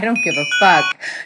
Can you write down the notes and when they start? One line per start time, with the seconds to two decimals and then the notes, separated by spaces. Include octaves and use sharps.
0.16 D#7
0.31 D7 F#7
0.51 F#6 F#7
0.75 C#6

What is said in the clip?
don't give a fuck.